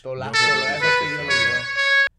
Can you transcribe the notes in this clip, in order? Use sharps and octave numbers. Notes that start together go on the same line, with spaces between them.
A4
B4
C#5
C#5